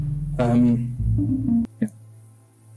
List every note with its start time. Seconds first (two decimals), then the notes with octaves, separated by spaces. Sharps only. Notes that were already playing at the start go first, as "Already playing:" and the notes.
Already playing: E1 E2 D3
0.99 A#1 A2
1.18 D4
1.29 C4
1.48 A#3